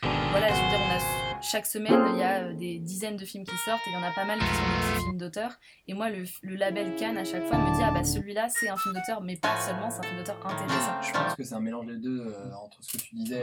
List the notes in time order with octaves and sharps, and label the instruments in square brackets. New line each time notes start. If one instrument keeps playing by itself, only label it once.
[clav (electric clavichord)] G#1 B2 D4 [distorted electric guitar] D3 D#3 [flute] G#5
[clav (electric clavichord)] G#1 B2 [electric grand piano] C#2 F#4 F#5 [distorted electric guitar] C5
[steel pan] A#3 C4 C#4 F4 G#4 A4
[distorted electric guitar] A#4
[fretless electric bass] B1 G#3 [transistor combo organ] F2 C6 [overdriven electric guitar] A3 B3
[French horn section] C#3 E4
[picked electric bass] D#1 D3 [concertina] A5 D6
[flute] A#6
E6
F#5
[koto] A2 F3 A3 F#4 B4 G#5
A4
A2 D#3
C#3 A3 A#3 C4 G5 A5
A#2 D#3 F3 G3 A3 G4